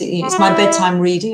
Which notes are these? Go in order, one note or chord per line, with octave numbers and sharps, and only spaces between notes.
C4
F#4
E4